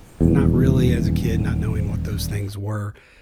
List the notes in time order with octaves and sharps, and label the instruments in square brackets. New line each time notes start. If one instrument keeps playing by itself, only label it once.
[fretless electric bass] D#1 E2